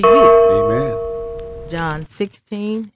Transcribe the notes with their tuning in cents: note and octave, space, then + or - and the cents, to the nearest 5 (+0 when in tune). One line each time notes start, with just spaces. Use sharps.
A#4 +0 E5 +15 C#6 +0